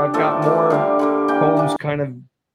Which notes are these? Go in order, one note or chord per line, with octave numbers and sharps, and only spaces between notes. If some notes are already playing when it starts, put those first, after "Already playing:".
Already playing: D4 G4
A2 F3 A#3 A4
A2 F3 A#3
D3 G3 A#3 F5
D3 G3 A#3
E3 A#3 D4 G5
E3 A#3 D4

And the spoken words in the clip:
I've got more poems kind of